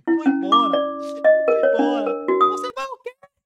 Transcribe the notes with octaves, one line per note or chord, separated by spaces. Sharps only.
E4
C#4
D6
D5
D#5
A#4
C#5
D4
A#4
F#4
D#6